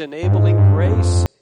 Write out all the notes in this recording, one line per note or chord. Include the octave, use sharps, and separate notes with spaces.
G2
G#2
G2
F2